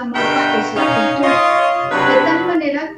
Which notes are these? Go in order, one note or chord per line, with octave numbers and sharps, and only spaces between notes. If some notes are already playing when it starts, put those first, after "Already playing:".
G2 B2 D3 A3 A#4 G5
C#4 D#4 F5
F4 C#5 D#5
C3 F#3 D4 B4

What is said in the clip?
amorfa es la cultura. De tal manera